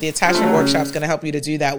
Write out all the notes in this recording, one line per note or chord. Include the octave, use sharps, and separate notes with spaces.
F3
A3
F#3
C#3